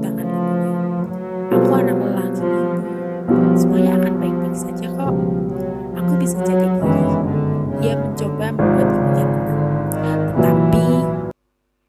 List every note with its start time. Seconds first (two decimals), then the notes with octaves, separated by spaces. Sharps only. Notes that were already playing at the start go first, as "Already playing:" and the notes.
Already playing: C#3 E3 A3
0.18 F3
1.08 F#3
1.51 B2 G3 C4 F4 A4
2.40 F3
2.83 F3
3.28 B1 B2 F3 G3
3.72 F#3
4.17 F3
4.60 F3
5.05 C#2 B2 G3
5.50 F#3
5.94 F3
6.38 F#3
6.82 G1 F#2 D#3 E3 G#3 C#4
7.26 D3
7.70 C#3
8.14 D3
8.59 G#1 G#2 C3 F3
9.03 C#3
9.48 D3
9.91 D#3
10.36 C2 A#2 E3 F#3